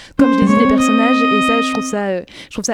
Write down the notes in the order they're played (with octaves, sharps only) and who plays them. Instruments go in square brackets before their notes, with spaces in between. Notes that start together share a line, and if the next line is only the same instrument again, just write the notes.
[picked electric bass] C#4 [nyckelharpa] C5
[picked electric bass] G3
[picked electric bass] G#3 [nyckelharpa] C#5
[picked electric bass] A#3
C4
[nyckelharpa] D#5